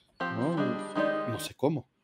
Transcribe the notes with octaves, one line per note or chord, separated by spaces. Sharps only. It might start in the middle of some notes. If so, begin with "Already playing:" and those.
F3 C4 G4
G3 D4 G#4 D#5
D#3 G#3 D#4 G4 D5